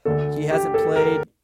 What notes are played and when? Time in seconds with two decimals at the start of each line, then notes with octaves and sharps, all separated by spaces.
0.05 D2 D3 A3 A4
0.51 G4
0.74 A4
0.96 A#4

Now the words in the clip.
He hasn't played